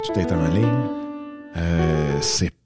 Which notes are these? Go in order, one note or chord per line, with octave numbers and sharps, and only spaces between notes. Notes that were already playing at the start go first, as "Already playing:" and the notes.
Already playing: A4
E4
B3
D4
C#4
D4
F#4
G#4
A4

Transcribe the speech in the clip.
tout être en ligne. c'est